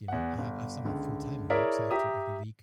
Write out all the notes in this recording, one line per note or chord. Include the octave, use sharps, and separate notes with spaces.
E2 F#5
G1
C#2 D3
E4 G#4 A#4 C#5 D5 E5
G4 E5 A#5 D#6